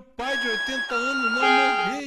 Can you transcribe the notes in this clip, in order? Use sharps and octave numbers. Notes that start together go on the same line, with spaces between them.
G#6
F6
G#4 G5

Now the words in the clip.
pai de 80 anos não morrer,